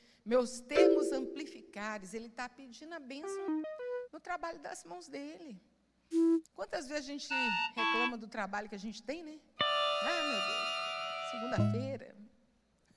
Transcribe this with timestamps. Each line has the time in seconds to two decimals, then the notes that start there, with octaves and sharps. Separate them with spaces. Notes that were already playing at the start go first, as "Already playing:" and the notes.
0.75 E4 F4 G4 A4 C5 D5
3.23 G4
3.48 D#4
3.64 D#5
3.79 B4
6.12 E4
7.30 A5 A#5 F#6
7.77 E4 A5 C#6
9.61 D5 E5 F#5 D#6 F6
11.58 A2 G#3